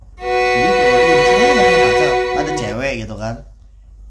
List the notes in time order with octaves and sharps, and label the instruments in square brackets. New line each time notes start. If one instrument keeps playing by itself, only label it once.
[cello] F#4 B4